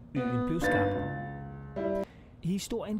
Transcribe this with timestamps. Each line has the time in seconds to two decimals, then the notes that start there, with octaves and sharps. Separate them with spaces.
0.16 B3
0.61 G1 D#2 B4 A6
0.95 C#2
1.76 G3 E4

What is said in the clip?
øen blev skabt. Historien